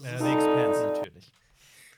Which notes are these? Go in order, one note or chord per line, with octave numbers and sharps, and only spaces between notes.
G3 C4 D#4 F4 A4